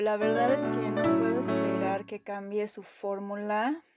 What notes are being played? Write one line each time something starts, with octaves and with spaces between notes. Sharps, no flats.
B2 A3 D4 D5
C#5
D4 D5
B2 A3 D4
D5
A2 F#3 A3 C#4 E4 E5
A2 F#3 A3 C#4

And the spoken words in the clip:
La verdad es que no puedo esperar que cambie su fórmula.